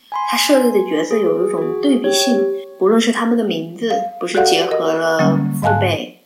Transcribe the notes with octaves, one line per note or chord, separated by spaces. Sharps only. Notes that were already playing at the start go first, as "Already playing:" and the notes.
G#5 B5 C6
G#4
F#4 G#4
G4 C#5
F5
F#4 G4 A4 D5 F5 F#5
A#4 D#5
D3 F#3 G3 A#3 C#4
G#2 D#5 F5 G#5 A5 F#6